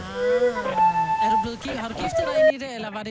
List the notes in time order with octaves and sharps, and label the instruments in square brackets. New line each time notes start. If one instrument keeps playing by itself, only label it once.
[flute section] B4
B4
B4
C5
A5
F#5
E5
C5
D#5